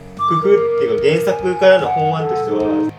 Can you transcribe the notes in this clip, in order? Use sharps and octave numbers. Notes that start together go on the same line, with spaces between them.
D6
A#4
G#5
F#5
A4
D#4